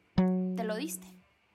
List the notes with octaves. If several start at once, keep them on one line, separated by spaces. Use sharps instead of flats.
F#3